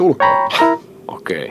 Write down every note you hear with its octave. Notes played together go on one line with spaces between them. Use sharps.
C#5 G5 A#5 B5 C#6
E4 A#4 A#5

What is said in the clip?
ulkoa. okei.